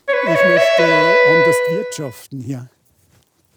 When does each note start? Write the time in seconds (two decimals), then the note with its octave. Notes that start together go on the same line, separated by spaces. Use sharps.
0.09 C#5
0.13 B4
0.28 E5
0.35 C#5
0.57 E5
0.79 B4